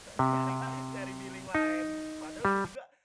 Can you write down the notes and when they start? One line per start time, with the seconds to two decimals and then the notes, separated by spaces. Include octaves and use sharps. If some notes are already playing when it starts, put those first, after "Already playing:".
0.19 C3
1.55 D#4
2.45 G3